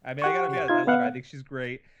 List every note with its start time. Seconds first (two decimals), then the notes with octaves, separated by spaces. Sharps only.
0.22 G4 F#5 C#6
0.68 D#4 F4 G#6
0.87 B3 F5 F#5